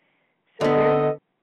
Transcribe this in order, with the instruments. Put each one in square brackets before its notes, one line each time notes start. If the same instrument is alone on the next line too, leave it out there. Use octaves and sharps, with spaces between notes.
[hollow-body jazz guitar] D3 B3 [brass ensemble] A4 D#5